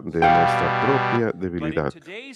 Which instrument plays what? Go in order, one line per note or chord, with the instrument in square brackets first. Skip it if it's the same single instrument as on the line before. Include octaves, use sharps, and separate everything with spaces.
[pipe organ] B2 G3 [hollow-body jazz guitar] F5 G5